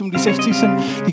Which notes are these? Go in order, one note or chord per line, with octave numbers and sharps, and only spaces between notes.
C#3 G3 C4 F5
C#5
D#5
C#3 G3 C4 F5
C#3 G#3 C#4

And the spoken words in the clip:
um die 60 sind, die